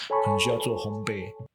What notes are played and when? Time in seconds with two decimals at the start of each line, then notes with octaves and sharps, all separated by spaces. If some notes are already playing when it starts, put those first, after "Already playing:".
0.10 A4 C#5 G#5 A5 B5 C#6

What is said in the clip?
可能需要做烘焙